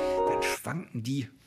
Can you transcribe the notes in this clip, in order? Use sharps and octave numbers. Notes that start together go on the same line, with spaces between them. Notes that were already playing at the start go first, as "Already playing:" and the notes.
Already playing: C#4 D#4 F#4 G#4
A#4
D#4 G#4